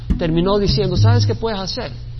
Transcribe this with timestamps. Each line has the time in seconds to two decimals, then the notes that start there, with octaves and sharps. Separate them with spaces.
0.10 B3
0.68 C#3
0.96 G#2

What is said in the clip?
terminó diciendo, ¿sabes qué puedes hacer?